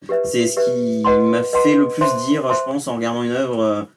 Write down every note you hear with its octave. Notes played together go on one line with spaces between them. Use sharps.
G4 B4 E5
G4 B4 E5
B4 D#5 F#5 A5 C6
B4 D#5 F#5 A5 C6
C5 E5 A5 C6
C5 E5 A5 C6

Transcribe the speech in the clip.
C'est ce qui m'a fait le plus dire je pense en regardant une œuvre euh,